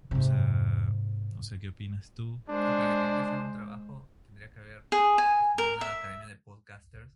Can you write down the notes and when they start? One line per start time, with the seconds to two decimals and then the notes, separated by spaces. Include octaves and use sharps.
0.11 G#2 C3
2.49 G#3 D4 C5
4.92 G#4
5.18 G#5
5.58 A#4
5.81 E5